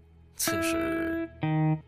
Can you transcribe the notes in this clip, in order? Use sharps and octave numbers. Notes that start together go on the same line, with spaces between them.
E4
D#3